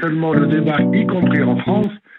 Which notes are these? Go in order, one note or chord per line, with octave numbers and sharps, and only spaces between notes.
E3 A3 D4
B2 F#3 B3 D4
B2 F#3 B3 D4
B2 F#3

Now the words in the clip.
seulement le débat, y compris en France,